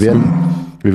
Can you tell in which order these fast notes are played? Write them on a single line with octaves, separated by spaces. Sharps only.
G#3 D#3 C4 F3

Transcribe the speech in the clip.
werden wir